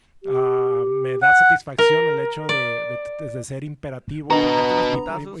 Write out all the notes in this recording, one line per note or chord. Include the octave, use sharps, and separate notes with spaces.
G4
F#5
A#4
D5
B3 D4 F#4 D#5 A#5